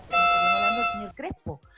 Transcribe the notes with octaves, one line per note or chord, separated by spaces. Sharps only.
F5 E6